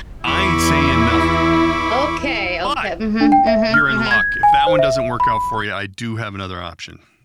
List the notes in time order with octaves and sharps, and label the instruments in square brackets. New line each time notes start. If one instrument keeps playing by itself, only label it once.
[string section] E2 [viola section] E4 [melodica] B5 C#6 D6
[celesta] D4
G5
E5
F6
G#6
G#5
C5
E5
B5